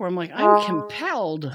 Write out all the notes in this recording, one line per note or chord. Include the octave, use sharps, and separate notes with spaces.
G#3